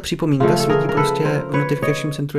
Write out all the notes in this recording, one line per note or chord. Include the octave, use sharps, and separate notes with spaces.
C#3 F3 A3 F4
A4
G#4 A#4
A#4
A4 B4
A#4 C5
B4 C#5
C#5 D#5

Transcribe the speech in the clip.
připomínka svítí prostě v notifikačním centru